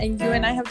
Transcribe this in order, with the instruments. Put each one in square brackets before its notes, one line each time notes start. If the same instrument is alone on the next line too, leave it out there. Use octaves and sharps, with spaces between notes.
[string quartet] E3 G3 B3 E4 G4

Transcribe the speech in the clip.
and you and I have